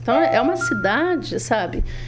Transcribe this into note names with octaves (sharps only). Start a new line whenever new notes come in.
E5 G5 E6
F6